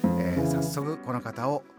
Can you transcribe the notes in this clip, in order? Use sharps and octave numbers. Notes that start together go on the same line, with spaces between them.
F2
C#3 E3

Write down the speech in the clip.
えー、早速この方を